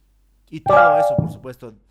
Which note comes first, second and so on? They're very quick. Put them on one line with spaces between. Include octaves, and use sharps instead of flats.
G5 D5 G#5 F5